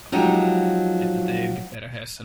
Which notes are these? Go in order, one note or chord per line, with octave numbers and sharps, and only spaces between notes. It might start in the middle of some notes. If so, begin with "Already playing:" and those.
F3 F#3 G#3 D#4 G4